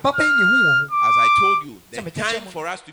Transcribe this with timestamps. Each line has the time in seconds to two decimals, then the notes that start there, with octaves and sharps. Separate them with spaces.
0.15 F6
0.91 D6